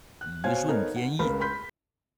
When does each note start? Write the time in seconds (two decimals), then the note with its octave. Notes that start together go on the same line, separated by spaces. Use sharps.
0.21 F#6
0.44 B2 C5 C#5 F5 G#5 G#6
0.68 B3 D#4 A4 A#4 C#5
0.96 F#5
1.19 C#2 A#4 B5
1.40 B5 C6 G6 B6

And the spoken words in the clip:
以顺天意。